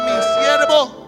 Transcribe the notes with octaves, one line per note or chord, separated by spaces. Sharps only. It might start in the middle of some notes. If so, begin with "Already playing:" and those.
Already playing: E5
G3 A#3
A#2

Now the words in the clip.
mi siervo